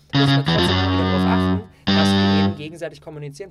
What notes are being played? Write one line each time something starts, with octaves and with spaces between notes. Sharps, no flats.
C#3
C#3
E2 E3
F2 F3
F#2 F#3
G2 G3